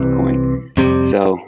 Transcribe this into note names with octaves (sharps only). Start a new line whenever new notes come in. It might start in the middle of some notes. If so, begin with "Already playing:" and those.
Already playing: C2 C3 E3
F2 C3 G3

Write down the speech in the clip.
the coin. So